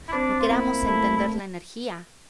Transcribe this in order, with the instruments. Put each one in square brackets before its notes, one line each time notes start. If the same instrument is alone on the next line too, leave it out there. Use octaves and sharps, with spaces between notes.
[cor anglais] E4
[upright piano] C4 [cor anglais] D4
[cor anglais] F4
[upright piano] A#3 [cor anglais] E4
[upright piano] A3 [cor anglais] E4
[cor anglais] E4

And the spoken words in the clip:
no queramos entender la energía,